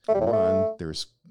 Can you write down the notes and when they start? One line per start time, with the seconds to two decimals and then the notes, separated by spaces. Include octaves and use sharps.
0.08 A3
0.14 G3
0.20 A2
0.26 A#2
0.33 A3